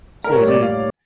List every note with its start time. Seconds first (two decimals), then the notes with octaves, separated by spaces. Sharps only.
0.24 A#4
0.32 A2 G3 A#3 C#5
0.48 D5
0.62 F5